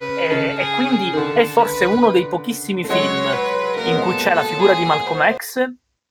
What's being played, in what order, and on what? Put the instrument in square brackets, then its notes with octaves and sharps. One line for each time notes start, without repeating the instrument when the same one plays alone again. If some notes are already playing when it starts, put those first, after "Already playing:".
Already playing: [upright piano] C#3 [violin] B4
[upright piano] C#3 [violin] A4
[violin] G#4
G#4
[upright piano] D#3
[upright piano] D3 [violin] A4
[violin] B4
[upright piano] A3
[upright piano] F#3 G#3 [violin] C#5
[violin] B4
[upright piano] A#3 [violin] A#4
[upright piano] B3
G#3 A#3
[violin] A4
A4
G#4
C5